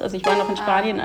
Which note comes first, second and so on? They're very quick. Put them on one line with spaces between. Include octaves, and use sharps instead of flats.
G#5 G#4 A#5